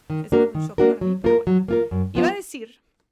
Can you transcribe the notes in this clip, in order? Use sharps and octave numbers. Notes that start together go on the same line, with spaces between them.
D#3
A#3 D4 F#4 A#4
D#3
A#3 D4 F#4 A#4
F#3
A#3 F4 A#4
F#3
A#3 F4 A#4
F#2
F3 B3 F4